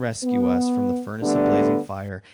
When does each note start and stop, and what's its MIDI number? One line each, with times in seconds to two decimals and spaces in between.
0.24 1.02 59
1.23 1.79 50
1.23 1.79 55
1.23 1.79 57
1.23 1.79 59
1.23 1.79 62